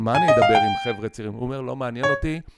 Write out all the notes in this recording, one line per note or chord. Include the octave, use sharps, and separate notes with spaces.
G#5
D#5
F5
G5
C#5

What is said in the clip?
מה אני אדבר עם חבר'ה צעירים? הוא אומר, לא מעניין אותי,